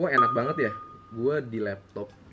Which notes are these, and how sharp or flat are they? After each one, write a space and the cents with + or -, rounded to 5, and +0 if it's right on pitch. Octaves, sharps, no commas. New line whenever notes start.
D#6 -20